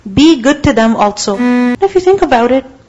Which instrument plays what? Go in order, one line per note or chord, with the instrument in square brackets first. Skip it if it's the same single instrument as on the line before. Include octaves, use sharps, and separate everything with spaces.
[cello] B3